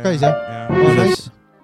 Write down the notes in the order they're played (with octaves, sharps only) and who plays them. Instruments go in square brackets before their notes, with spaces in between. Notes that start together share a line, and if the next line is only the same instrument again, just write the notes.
[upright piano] D5 F5
[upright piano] F#1 F3 [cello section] F#4